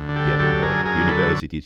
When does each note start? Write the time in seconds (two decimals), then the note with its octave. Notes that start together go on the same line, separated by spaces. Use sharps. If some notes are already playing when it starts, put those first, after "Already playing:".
Already playing: D2
0.09 D3
0.16 G4 A4
0.39 F#2 G4 A4
0.62 G#4 A#4
0.70 F#2
0.85 G#4 A#4
1.01 D3
1.08 A4 B4